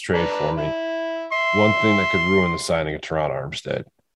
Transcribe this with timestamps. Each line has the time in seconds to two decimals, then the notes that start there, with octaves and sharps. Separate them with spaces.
0.14 D4 B4 A#5
0.57 E4
1.33 E5 C6